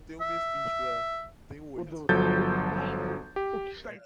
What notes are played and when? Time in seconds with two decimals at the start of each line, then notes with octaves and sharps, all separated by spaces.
0.21 E5
2.09 G1 F3 F#3 A4 G6 A6
3.36 G4